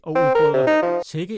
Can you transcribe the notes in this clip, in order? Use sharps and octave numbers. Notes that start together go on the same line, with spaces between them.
C4
A#4
C3
D#4
F3